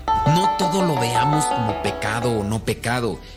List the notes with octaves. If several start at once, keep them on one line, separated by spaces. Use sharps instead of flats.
A4
D4
A4
D4
D4
F#3
A4
B3
C#4
E3
C#4
C#4
E3